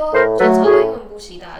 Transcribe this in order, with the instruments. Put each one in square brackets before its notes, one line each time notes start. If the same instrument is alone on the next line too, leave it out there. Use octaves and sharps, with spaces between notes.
[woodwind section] A2 A#4 C5
F#3 A3 A4 B4
A2 F#4 G#4